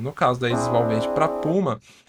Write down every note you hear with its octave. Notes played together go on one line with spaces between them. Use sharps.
C4 D4 E4 G#4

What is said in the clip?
No caso da Isis Valverde para a Puma,